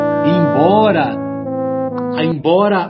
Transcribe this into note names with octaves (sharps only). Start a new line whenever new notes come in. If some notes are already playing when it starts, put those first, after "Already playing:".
Already playing: A2 E3 D4
A2 E3 C#4
C4
B3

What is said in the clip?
embora, embora